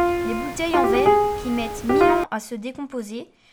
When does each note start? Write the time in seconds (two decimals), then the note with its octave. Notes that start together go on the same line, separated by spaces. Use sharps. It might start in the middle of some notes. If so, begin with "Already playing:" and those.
Already playing: F4
0.74 F4
0.84 G4
0.94 G4
1.06 G#4
1.89 G4
2.01 F4